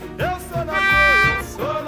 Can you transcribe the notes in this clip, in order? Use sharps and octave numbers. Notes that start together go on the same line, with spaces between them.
G4